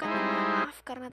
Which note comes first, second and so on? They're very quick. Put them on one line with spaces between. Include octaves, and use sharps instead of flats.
D#4 G#3 E4 C5 G3